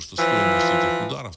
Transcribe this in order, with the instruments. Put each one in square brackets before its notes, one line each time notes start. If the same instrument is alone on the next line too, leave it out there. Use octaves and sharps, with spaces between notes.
[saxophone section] E3 F3